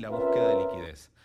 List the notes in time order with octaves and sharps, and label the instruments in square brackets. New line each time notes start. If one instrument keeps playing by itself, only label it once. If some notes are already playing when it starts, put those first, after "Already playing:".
[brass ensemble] C4 C#4 F4 A#4 B4 E5